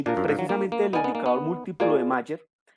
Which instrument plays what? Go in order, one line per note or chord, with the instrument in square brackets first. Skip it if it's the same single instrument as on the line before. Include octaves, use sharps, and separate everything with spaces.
[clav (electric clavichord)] A#2 [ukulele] D4 F4 A#4
[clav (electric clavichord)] F#2
G#2
F#3
A#3
A#3
[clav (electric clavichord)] B3 [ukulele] D#4 A#4 D5 G#5
[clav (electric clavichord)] B3
A#3
B3
[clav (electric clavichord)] A#3 [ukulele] F4 G#4 D5